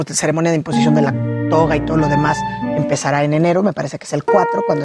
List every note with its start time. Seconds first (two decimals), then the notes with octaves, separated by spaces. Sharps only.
0.72 C#3 A3 A#3 G#5
1.10 A#2 D4 A#4
1.59 A#1 D#2
1.99 C#3 F#3 G3 A5
2.61 B3 D4
4.28 A#4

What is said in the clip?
ceremonia de imposición de la toga y todo lo demás empezará en enero, me parece que es el 4 cuando